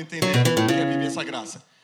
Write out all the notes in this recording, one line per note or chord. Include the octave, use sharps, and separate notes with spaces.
F#3
B2
E3
A2
C#3